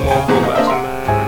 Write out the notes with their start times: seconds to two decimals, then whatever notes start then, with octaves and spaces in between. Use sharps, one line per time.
0.11 C#3 G5
0.28 F#1 E2 G#2 B2
0.44 D#5
0.55 A#3 D4 C5 D#5 E5
0.67 E5 A#5 C6